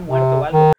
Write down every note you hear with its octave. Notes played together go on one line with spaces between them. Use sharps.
C3
D#3